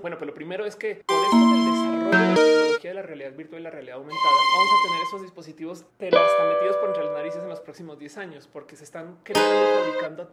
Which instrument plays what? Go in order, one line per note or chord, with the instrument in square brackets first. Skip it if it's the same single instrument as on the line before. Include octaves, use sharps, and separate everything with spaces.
[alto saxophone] G4 [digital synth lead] C6
[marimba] A#3 [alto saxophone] E4
[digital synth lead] F#3 [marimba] G6
[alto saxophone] D#4 [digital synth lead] A#4
[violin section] C6
[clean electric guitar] B4 D5
[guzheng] D#4 B4 [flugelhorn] G#4 [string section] C5